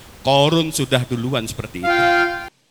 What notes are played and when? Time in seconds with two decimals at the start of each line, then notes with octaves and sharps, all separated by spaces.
1.84 F5
1.87 F4
1.89 G5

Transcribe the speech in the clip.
Korun sudah duluan seperti itu.